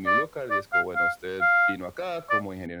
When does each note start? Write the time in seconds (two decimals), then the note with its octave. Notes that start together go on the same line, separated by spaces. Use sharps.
0.07 D5
0.51 D5
0.73 F5
0.96 F5
1.42 F5
2.30 D5